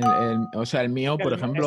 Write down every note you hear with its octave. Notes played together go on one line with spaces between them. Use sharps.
F#5 D#6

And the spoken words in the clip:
o sea, el mío, por ejemplo.